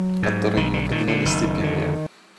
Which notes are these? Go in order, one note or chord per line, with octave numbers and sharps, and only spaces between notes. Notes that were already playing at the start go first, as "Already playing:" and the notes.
Already playing: F#3
G#2
B1 D#3
D3
A#2 D#3
D3
F#1 D#3
F2 D3